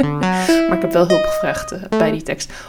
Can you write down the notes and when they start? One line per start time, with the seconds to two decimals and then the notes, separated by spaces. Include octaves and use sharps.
0.03 D3
0.23 F#3
0.49 E4
1.10 D#5
1.92 A3